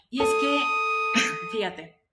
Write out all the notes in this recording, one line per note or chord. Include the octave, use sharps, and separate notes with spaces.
A4 D#6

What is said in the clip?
Y es que, fíjate,